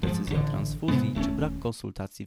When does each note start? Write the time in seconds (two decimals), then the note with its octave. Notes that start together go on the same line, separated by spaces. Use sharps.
0.03 G#2 F3
0.27 A1 D3
0.88 A2 C3 G#3 B3
1.15 D#1 A3 C4 C#4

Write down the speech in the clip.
decyzję o transfuzji czy brak konsultacji